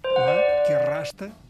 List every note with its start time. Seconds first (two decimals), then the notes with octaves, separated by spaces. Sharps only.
0.04 C5
0.16 F#5
0.28 D5